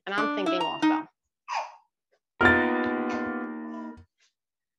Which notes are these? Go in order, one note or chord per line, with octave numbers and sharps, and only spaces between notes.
D4
E4
A#5
D#4
A#3 B3 D#4 F4 A#4 F6 A6